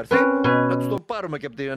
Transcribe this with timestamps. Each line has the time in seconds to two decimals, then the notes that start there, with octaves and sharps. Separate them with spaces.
0.11 C4 C#4 B4
0.44 B2 B4 G#5